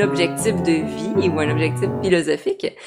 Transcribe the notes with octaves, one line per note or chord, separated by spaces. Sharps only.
C#3
F2
F#4
A3
G2
B2
F#1